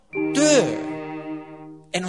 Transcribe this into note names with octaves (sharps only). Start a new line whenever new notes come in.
D#3 D#4 G4 D7